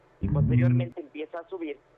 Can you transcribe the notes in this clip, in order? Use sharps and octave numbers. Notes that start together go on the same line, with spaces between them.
G2
D3
A2
B2